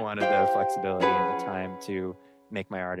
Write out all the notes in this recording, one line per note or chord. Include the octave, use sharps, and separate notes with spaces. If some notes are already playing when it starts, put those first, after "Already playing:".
G4 C5 F5 G5
C#4 G#4 B4 F#5